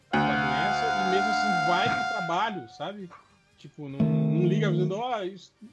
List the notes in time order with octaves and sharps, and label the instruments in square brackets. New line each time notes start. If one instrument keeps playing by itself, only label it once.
[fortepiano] D2 [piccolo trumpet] F5 [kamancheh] F#5
[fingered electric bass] D#3 A3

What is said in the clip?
com a doença e mesmo assim vai pro trabalho, sabe? Tipo, não, não, não liga dizendo, ó, isso-